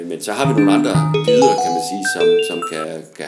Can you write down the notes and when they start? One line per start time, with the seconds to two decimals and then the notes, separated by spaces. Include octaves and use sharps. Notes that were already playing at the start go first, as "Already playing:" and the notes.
0.45 D#3
0.58 D4
0.95 D#3
1.14 G#4
1.28 B4
1.42 G#5
1.58 F#5
2.05 G6
2.20 A4
2.39 F7
2.62 E6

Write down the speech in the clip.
Øh, men så har vi nogle andre dyder, kan man sige, som, som kan, kan